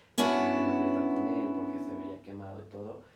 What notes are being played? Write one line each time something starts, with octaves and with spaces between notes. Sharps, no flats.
B3 C#4 D4 E4 F#4